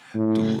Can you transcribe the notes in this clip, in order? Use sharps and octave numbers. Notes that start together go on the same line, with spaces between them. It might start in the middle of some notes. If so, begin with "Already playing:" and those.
A2